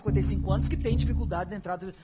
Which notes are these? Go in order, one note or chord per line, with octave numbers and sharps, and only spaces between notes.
E1 D2 C#3
E1 D2 C#3
E1 D2 C#3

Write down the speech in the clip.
de 55 anos que têm dificuldade de entrada